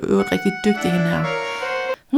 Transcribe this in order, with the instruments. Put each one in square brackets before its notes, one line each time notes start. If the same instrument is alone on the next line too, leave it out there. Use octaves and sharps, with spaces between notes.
[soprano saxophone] F#5
[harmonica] D4 E4
[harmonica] A#4 F5 [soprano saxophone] C#5
[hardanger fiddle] C5 [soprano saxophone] F#5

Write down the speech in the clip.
øvrigt rigtig dygtig hende her. Hun